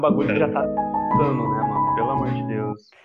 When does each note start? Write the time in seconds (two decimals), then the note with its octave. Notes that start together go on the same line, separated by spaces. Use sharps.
0.08 D#3 G#3 B3 D#4
0.34 A4
0.60 D#5
0.77 G#5
0.94 A5
1.11 C#3 G#3 B3 D#4 B5
1.27 C#6
1.45 B5
1.62 G#5
1.76 B5
1.87 B5
2.01 G#5
2.14 B2 A3 C#4 G#5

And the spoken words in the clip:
bagulho é. que já tá dando, né, mano? Pelo amor de Deus.